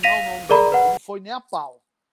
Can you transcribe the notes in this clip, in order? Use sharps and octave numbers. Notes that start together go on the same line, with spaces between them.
F5 A#6 B6 D#7 F7
G#4 A#4 D5 A#5 B5
B4 F#5